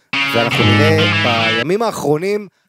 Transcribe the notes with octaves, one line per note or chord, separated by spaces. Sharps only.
C#3
C#3
G#2 D3
F3
E3
D#3
E3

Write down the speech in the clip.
ואנחנו נראה בימים האחרונים